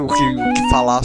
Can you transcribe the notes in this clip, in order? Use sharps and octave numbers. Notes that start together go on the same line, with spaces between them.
D4 B5
D4
F#5
B3
G#5
A#5